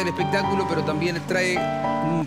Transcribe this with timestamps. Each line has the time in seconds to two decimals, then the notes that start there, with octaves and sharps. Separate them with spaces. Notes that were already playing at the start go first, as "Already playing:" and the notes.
Already playing: F#2 A#5 C#6
0.17 D3 G3 G5
0.32 A#5
0.44 F#2 G5 B5
0.71 D3 G3
1.00 D3
1.28 A#3 D4
1.56 D3 E5 G5
1.84 A#3 D4 G5 B5